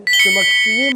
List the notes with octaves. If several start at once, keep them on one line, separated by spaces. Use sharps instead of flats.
B6
G7
C#7